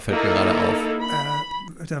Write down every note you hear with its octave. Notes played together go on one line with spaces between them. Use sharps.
A#3 D#4 E4 A4
B5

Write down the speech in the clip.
fällt mir gerade auf. Äh, da